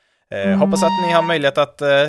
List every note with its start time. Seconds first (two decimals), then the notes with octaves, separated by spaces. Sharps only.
0.43 G3
0.77 A#5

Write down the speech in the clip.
Eh, hoppas att ni har möjlighet att eh,